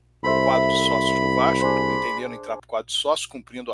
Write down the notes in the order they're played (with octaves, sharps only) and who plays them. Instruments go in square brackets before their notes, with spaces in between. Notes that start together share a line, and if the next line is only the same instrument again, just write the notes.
[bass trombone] C2 [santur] A4 C5 E5 [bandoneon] B5
[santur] D4 G#4 C5